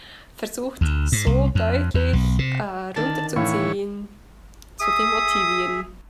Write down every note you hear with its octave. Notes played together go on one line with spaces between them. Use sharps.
D2
G#2
C2
F2
E2
B1
C3
D3 D#3 D5 A5
A2 E3 C#5 F5
G#4 E5 D#6